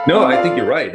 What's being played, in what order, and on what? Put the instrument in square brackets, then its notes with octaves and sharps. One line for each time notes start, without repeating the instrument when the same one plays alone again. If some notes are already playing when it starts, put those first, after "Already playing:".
Already playing: [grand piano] A4 F5 B5
[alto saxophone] C4
[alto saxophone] F4 [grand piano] D5 F5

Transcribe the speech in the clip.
No, I think you're right.